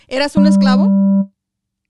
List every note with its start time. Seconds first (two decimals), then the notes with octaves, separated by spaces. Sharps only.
0.37 G3